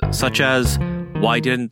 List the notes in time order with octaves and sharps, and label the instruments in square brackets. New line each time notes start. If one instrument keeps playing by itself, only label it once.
[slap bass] G1
A2
C#2
F3
D#3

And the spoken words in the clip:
such as why didn't